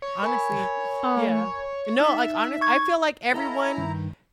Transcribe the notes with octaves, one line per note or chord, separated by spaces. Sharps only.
C#5
A#4 G#5 B5
D#4 E5
C#6 G#6
E4 A4 D#5 F5 A#5
G2 D#3